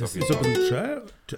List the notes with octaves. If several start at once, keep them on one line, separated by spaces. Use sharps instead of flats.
C5
A3
A4
F#4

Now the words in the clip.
Das ist ein bisschen Jazz.